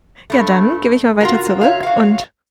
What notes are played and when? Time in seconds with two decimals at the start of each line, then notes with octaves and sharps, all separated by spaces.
0.30 G2 A3
1.21 F4 F#4 A#4
1.61 C#5 E5 F5
1.83 F#4 F5